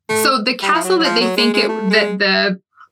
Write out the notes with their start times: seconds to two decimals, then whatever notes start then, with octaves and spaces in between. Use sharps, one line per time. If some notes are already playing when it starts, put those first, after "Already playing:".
0.09 A3
0.63 G3
0.74 F3
0.84 F#3
0.99 F#3
1.05 F3
1.21 F#3
1.37 G#3
1.54 G#3
1.69 A3
1.90 G#3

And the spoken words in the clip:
So the castle that they think it that the